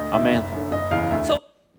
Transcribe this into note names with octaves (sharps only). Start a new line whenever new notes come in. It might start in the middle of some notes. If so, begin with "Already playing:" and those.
Already playing: D2 D#5
C3 D#3 E5
F#1
F#2 D3
F#1 D#5
E2 C#3 E3 F5
D2 E5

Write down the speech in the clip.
Amen. So